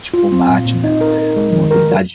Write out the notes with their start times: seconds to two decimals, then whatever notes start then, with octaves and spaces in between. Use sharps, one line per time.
0.14 F4
0.32 C4
0.49 A#2
0.66 A#2
0.84 D#4
1.01 A#4
1.18 A#4
1.36 G#3
1.53 D#3
1.71 A#4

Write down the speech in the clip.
de combate, né? Uma habilidade